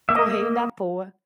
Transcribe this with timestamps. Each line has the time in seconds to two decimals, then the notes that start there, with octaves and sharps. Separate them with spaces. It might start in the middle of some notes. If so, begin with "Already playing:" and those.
0.09 A#3 E5
0.16 D#5